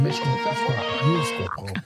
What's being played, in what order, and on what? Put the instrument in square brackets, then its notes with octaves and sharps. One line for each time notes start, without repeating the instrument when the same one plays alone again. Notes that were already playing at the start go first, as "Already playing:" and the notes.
Already playing: [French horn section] A#3
[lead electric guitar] A#4
D#5
C#5
C5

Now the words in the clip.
Mais je comprends, je voir. comprends. Yo, je comprends